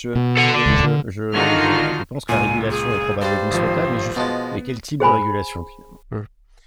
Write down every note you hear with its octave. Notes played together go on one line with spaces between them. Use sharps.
B2
A4 F#5
D3
D#1 C#2
D3
D3 D#3 D#4 F4 F#4 F6
C#2 A#2 G#5
G#4
G2 G3 C5
G#1 F3
B2 F3 G#3 B3
G#4 C5 G#5 B5